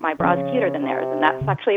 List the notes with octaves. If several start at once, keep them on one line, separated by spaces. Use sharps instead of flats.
C#3 F3 C4
C3
C#3